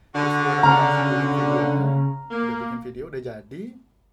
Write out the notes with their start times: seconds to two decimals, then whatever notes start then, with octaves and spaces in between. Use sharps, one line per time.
0.15 D3 F#4
0.63 C#3 C#4 A#5 F6
2.31 A#3